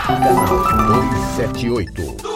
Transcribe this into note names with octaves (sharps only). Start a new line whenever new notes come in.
C3 F#5
G5
F#3
B5
F#3 D6
E6
A2
D6
C3 B5
G3
C3